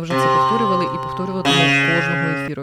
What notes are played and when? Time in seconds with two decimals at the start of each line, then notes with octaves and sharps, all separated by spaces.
0.10 C3
1.45 C#3